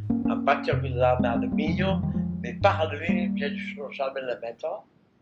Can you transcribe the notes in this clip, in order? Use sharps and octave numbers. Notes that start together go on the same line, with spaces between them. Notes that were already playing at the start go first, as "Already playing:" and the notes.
Already playing: G#2
A#3 C#4
A#3 C#4
F2 C3
G#3 C4
G#3 C4
G3 A#3
F2 C#3 F3 G#3
D#3 G3
F3
D#3 G3
F3 G#3
G2
G3 A#3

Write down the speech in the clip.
אמפתיה גדולה מאלומיניום, מפח אלומיניום של שלושה מילימטר,